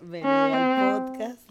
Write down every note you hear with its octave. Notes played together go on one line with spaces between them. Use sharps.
C#4
C4